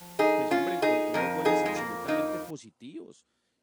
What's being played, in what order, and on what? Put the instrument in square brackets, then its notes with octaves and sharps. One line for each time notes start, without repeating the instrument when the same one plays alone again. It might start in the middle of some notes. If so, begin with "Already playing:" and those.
Already playing: [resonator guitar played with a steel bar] F3
D#4 G#4
C#4 F4
D#4 G#4
F2 F3 A#4
D#4 G#4
G#3
A#3
A#3 D#4